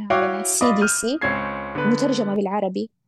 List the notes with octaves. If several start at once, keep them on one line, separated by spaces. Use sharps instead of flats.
E4 F#4 C#5 F5 G5 D6
F4 D5 D#5 B5 D6 D#6
F6 G6 D#7
C#2 C4 C#4 G#6 C7
D3 B3 B4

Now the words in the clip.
من السي دي سي مترجمة بالعربي